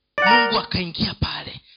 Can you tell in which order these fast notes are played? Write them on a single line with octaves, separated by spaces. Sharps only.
D5 F#5 A#5 A#4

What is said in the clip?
mungu akaingia pale